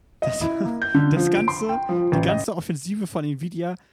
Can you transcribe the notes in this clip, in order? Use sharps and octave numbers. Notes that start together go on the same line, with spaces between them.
D#5
E4
A#3
G6
D3
F3
D7
C6
G5
F3
A1
D#5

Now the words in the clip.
Das, das ganze, die ganze Offensive von Nvidia,